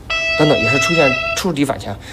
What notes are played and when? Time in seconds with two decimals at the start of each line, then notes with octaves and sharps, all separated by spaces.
0.10 E5